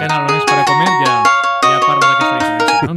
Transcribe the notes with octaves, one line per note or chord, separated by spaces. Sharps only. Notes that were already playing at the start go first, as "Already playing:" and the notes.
Already playing: F#5
D#4
G#4
F#4 G#5
F#4 A#5
F#4 A#5
C#5 G#5
C#5 F5
C#5
F#4 D#5
C#5
C#5 F5
D#4
D#4
A#4
G#5